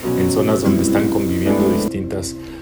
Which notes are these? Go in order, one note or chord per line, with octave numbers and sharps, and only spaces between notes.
B2 F#3 C#4
A2 G#3 B3 D4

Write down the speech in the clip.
en zonas donde están conviviendo distintas